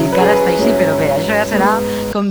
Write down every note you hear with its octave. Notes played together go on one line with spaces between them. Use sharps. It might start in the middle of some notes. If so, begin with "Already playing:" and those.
Already playing: C#3 F#3 E4 C#5
B4
G#4
B4
G#2 F#3 C#4 E4
G#2 G#3 B3